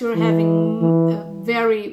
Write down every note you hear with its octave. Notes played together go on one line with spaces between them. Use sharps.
E3
E3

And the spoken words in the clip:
you're having a very,